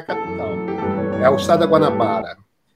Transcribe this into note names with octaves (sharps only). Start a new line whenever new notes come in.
E3 A4
F#2
F#2
E3
E3 G4
A4
G2 B4
E3 C#5
G2 C#5
E3 C#5
G2
E3 B4
G2
G4
A2 A4
A2 A4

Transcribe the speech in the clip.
a capital. É o estado da Guanabara.